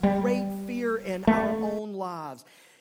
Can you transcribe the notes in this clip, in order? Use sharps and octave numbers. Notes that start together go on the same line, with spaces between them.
G3
A3